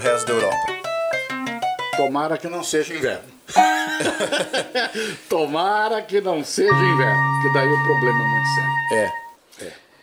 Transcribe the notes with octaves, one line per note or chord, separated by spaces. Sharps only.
A4
A3
D5
A5
F#4
E5
C5
C4
A#3
F#5
B4
F5
D#4 F#5 G#5
C#3 A#5 D6 A#6